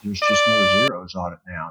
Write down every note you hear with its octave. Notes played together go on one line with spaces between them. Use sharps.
D5